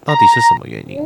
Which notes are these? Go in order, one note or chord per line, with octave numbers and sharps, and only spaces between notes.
A#5